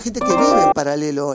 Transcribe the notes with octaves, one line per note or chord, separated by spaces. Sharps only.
C4 D5
C5
D#4 A#4 D5
F4 G4